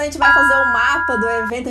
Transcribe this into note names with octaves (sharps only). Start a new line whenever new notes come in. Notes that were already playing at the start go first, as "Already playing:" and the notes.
B5 F6 G#6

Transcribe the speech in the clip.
a gente vai fazer o mapa do evento,